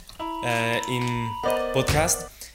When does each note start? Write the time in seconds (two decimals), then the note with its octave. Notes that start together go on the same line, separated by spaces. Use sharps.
0.19 E4 A#5 B5
1.43 B3 A#4 C5 D5 D#5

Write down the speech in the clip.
äh, im Podcast.